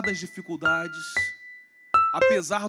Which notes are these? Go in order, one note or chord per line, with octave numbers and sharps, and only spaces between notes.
B6
F6
B6
E6
C5